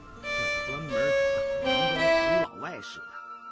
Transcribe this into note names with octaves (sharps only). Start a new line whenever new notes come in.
D5
C#5
C4 G5
E4 E5